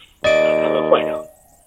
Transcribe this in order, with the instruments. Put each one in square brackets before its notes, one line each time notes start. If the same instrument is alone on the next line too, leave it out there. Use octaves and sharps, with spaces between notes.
[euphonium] D#2 [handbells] D5 D7 [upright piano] D#5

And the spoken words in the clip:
啊，它会坏掉。